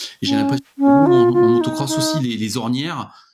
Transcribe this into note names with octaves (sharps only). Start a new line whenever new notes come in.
C#4
C#4
F4
F4
D#4
D#4